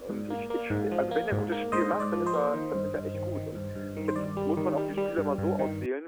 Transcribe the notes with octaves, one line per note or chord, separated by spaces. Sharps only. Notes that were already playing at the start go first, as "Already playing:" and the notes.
Already playing: D5
G#2
A#3
A#3
G#2
F3
A#3
G#2
A#3
G#2 C5 D#5
G#2
D5
F3
C5 D#5
A#3
D#3
G2
G2
D#3
D#3
G2
G2
D#3
C5
G2 D5
G3
D#3
G3
G3
G2
G2
D#3